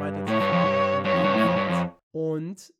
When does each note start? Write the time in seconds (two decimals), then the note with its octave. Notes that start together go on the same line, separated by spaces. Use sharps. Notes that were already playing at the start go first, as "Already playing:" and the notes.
Already playing: G2
0.28 A2 C#5
0.40 G2
0.52 F2
0.65 G2
1.05 G2 C#5
1.14 F2
1.24 G2
1.34 A2
1.43 F2
1.56 G2
1.69 F2